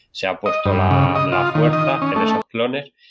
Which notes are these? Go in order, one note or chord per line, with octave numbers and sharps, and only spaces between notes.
D#5
G2
C#3
D#5
F4
D#3
D#5
C#4
A3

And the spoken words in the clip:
se ha puesto la, la fuerza en esos clones